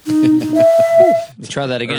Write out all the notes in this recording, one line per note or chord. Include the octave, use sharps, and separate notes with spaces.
D#4
D#4
E5